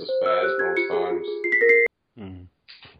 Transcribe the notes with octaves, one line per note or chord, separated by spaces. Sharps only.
C5
C5 E6
G4 F#6
G4 G#6
F4 C#7
G#4
F4
G#4
F4 C7
B6
A#4 A#6
C7